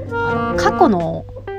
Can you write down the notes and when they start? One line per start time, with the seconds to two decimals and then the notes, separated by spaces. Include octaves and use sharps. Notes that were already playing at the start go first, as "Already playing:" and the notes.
0.11 A#4
0.29 A#3
0.47 F3
0.65 A#3